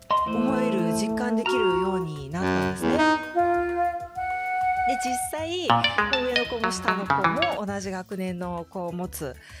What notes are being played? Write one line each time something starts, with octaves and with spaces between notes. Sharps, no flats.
D#5 C6
E3 A3 C5
F#4 A#5 F6
F#2
E2
D#4
F4
F#5
A#2
D5
G#3
A5
D#5
F#3
F#3
C#3
E3
C#5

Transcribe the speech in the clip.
思える実感できるようになったんですね。で、実際、上の子も下の子も同じ学年の子を持つ